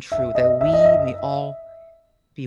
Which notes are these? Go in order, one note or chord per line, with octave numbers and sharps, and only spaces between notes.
E5
D#5
E5
D#5
E5